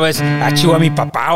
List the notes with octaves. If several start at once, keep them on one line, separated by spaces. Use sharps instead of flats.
D3